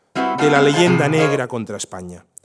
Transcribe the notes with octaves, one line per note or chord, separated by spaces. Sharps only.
G3 C4 E4 F#4 G4 B4
G3 A3 B3 C4 F4
G#3 C4 F5
G#3 F4 G#4 C5 F5 A5
A2 C3 F3 G#4
G#4 A#4 C5 C#5 D#5 F5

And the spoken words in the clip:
de la leyenda negra contra España,